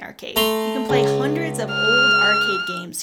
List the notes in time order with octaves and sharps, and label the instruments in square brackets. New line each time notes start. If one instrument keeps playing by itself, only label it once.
[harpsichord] A3 A#5 C6
C#2
[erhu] F6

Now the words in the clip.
Arcade. You can play hundreds of old arcade games